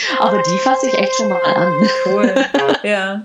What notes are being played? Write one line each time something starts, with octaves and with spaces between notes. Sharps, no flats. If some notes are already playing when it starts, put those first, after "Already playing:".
C5
C#3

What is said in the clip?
Aber die fasse ich echt schon mal an. Cool. Ja.